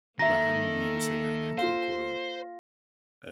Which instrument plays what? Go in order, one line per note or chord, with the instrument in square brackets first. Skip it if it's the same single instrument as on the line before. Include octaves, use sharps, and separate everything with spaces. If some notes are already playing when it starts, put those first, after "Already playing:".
[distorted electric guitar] D#3 [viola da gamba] A#3 A4 [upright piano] E5 A#5 [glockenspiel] A#6
[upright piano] F4 F5 [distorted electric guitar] C5